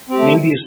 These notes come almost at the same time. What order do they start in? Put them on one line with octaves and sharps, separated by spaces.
C4 G4 A3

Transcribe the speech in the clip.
maybe a